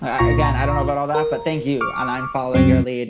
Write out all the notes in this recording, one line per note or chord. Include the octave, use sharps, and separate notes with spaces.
C2 A#2 F4 A#5 C#6 A#6
A#4
C#6 D6 F6
D2 G2 C#3 F#3 C4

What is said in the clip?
Uh, again, I don't know about all that, but thank you. And I'm following your lead.